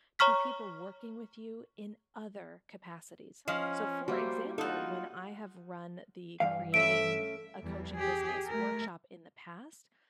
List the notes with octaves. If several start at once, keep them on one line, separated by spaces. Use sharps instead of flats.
C#5 A#5 C#6 F6 B6
F3 C#4 D#5 F5
G3 A#3 F#4 C5 E5
D#4 F4 F#4 A4
G2 E3 F5
A3 C#4 E5 B5 D7
E2 G3
G4 G#4
A3 A#4